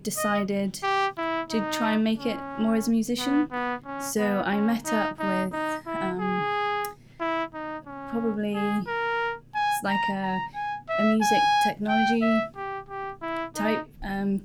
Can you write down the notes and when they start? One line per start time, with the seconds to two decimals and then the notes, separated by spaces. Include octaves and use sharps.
0.17 D#5
0.83 G4
1.18 E4
1.51 D#4
2.18 C#4
3.19 B3
3.51 B3
3.85 C#4
4.18 B3
4.52 C#4
4.86 D#4
5.19 D#4
5.52 D#4
5.86 E4
6.20 G#4
7.20 E4
7.54 D#4
7.87 C#4
8.55 G#4
8.88 A#4
9.55 G#5
9.88 A#5
10.22 A#5
10.55 G#5
10.89 E5
11.22 G#5
11.89 G5
12.22 E5
12.56 G4
12.89 G4
13.22 E4
13.56 D#4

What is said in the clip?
decided to try and make it more as a musician. So I met up with um, probably it's like a a music technology type um,